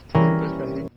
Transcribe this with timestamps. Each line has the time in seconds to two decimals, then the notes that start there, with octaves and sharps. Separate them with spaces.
0.15 E3 G3 A#3 C#4 E4 A#4